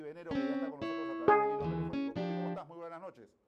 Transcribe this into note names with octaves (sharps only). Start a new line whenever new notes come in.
C4 C#4
E4 C#5
G#4
D#2 D3 E3
C#4
F3 D4 G4